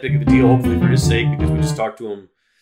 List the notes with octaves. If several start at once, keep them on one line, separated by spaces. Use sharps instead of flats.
D3
C2 C4
B2
F2 B3
C3 F3
D#3
F2 D3
D3
D#2 D#3
D3